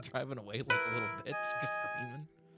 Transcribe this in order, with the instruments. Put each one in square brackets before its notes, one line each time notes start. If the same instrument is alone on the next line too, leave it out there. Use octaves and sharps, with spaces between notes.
[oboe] E4 [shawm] A#4 [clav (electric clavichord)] B4
[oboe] D#5 [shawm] G#5